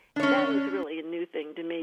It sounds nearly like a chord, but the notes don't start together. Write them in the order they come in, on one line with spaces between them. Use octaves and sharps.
D4 C#5 C#4